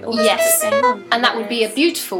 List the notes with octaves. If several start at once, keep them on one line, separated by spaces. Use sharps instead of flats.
D#5
E5
D#5
C#5
B4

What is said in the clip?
all the Yes. stuff that's going on. And that would be a beautiful